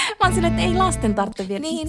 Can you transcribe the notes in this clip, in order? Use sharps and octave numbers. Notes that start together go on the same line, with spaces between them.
D1 A#1 A3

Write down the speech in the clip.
mä oon silleen, että ei lasten tarvitse vielä niin.